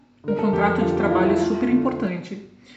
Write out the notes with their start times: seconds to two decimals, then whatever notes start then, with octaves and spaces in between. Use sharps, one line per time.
0.24 D3 A#4
0.38 A4
0.53 F2 G4
0.67 A4
0.81 D3 F4
0.96 G4
1.05 E4
1.11 A3 F4
1.25 E4
1.40 A3 F4
1.69 D3